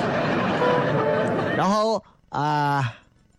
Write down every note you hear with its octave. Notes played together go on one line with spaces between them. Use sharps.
B4
A4